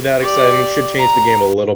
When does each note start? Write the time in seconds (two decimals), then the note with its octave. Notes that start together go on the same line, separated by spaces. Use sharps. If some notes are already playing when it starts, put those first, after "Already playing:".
0.20 G4 D5
0.98 A#5